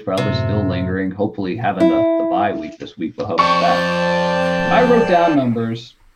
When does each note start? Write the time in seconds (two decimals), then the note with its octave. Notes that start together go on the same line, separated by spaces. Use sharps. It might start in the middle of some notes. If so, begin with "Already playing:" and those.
0.17 F#2 A2 C3
1.80 E4
3.39 F2 C5 D5 G5 A5 C#6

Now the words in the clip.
probably still lingering. Hopefully, having the the bye week this week will help with that. I wrote down numbers